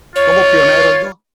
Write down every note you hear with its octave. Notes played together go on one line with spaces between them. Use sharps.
F4 C#5